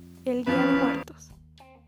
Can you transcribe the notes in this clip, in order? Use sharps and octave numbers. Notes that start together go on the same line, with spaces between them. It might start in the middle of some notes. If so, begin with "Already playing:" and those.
E2 F3 C#4 B4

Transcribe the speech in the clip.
el Día de Muertos.